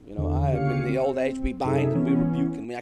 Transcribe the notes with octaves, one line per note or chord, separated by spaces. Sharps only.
E2 D3
D2 C#3 G4 C#5 F5 C#7
C4
F#2 C3 D#4 G#4 A4 E5
E3 B3 C#4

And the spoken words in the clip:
You know, I'm in the old age, we bind and we rebuke and we I